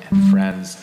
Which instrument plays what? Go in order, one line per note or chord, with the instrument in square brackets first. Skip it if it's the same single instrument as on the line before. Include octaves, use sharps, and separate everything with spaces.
[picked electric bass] G3